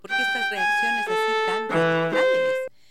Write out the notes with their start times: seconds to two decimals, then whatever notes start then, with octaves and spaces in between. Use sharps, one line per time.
0.11 G5
0.58 G#5
1.09 A4
1.71 E3
2.14 C5